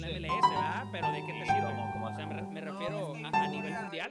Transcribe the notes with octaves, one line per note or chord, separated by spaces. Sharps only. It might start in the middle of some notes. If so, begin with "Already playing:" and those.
Already playing: D2 E3
G3
C6
B5
G#2 A#5
D#3 A5
G#2 G5
G#2
G3
D#3
G3 A5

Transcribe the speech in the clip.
la, MLS. ¿verdad? Pero ¿de qué te sirve? o sea, me, refiero a, nivel mundial.